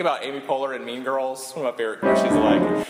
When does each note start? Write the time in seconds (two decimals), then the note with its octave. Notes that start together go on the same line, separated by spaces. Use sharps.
2.02 G3 C4 C#4 G4 D#5 E5
2.30 D#2 D3 D#4 C#5
2.45 F3 F#3 C4 D4 D#4 C#5
2.62 G#3